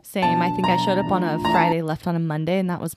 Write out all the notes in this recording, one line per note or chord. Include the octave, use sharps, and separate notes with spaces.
B2 F#3 B3 D4 A5
B2 F#3 B3 D4 A#5
E3 A3 D4 F4
E3 A3 D4 F4 A#5
A5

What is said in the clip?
Same. I think I showed up on a Friday, left on a Monday, and that was